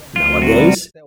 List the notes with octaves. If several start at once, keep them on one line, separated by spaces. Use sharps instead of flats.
D2 F4
C3
F#4
G3